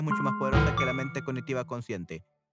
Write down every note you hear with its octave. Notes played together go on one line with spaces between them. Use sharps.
G#3 C6 F6
C#2 A2 D3 E3 F6
D6 C#7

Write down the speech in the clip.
es mucho más poderosa que la mente cognitiva consciente.